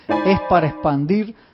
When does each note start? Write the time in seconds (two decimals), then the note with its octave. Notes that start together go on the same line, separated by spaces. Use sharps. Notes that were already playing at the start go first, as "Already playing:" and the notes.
0.09 D#4 C5 D5 G#5 B5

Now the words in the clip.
es para expandir